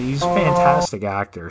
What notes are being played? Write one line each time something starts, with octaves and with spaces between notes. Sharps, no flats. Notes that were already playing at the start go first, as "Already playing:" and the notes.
F3
F3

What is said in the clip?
He's a fantastic actor.